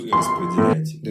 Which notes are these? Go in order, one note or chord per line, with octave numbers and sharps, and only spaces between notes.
C6
A2